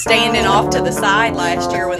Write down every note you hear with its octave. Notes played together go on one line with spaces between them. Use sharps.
D3 A#3 D4
D2
F#3
D3
F2
F3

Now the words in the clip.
standing off to the side last year when